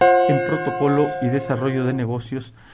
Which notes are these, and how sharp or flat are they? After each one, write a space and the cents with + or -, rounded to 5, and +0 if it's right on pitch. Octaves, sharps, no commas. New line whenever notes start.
F4 +0 C5 +30 F#5 -25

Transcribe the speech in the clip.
en protocolo y desarrollo de negocios